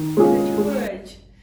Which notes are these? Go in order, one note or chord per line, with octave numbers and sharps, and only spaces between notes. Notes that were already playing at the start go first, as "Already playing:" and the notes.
Already playing: D#3
G#3 C#4 F4 G#4
G#3